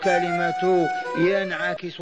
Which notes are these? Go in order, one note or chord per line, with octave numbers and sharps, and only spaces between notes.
G5
F#5
F5
F#5
B4
C5
C#5
D5
D#5